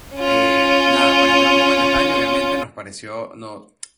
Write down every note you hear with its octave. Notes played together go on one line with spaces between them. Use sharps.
C#4 F4